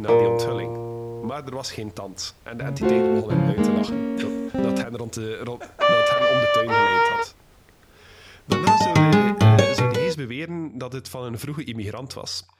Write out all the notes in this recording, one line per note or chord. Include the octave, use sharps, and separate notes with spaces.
A#2
C#3
A3 F4 F#4 C5
G#2 C#3 E3 F3
D#3 G#3 A#3 D#4
A#3 C#4
G3 C4
D5
D5
A#4
F#4
A5
D#5
D#3
G#3
A2
C#5
B2
B4